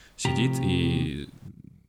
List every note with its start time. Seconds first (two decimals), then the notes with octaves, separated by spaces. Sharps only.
0.25 A2 C3 F3 G4 A#5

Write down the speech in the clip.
сидит и